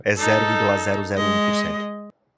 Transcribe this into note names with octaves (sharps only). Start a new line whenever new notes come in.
D#4 A4
G#3 D#5